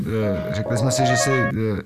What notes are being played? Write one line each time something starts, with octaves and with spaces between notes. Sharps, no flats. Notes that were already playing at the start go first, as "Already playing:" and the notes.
D#5
C#5
C#5
D#5
F5
D#5
C#5
C#5